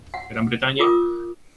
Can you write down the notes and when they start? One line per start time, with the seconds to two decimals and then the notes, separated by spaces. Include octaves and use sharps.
0.14 F#5
0.79 F4 A#4 D6 D#6